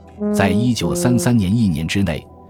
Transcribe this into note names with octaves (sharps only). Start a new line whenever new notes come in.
G#3
F3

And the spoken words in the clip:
在一九三三年一年之内，